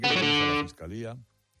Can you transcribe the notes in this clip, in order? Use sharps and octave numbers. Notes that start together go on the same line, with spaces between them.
B3
D3
F#3
D3